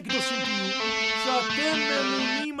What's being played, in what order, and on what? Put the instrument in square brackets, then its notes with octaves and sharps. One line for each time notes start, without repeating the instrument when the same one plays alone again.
[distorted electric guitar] C4
C4
A3
A3
A3
G3
A3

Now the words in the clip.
קדושים תהיו? שאתם ממונים